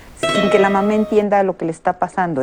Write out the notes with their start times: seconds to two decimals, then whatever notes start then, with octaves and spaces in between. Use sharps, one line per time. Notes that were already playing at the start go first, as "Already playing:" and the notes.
0.23 E5
0.29 C#6
0.35 D#5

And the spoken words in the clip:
sin que la mamá entienda lo que le está pasando.